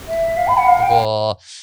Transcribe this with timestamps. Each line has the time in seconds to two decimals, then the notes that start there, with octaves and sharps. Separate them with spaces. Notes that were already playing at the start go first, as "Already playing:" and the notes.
0.08 E5
0.37 F5
0.48 B5
0.57 F#5
0.67 F5
0.82 G5